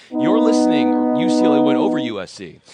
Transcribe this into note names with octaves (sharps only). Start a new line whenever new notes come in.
B3 D#4